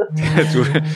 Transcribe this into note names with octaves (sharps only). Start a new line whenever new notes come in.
D#3
C#3
D#3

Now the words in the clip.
du,